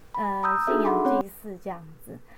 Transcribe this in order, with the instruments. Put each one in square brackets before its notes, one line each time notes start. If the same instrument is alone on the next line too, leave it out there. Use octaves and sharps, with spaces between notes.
[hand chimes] B5
A#5 D#6 E6 G6
D4 D#4 F#4 G#4 A4 E5
F#5 B5 C6 D6
C4 C#4 C#5 F#5